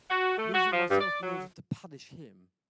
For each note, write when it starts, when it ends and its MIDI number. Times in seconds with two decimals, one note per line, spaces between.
0.09 0.33 66
0.37 0.52 57
0.54 0.70 66
0.71 0.83 53
0.89 0.97 43
1.00 1.18 74
1.22 1.41 54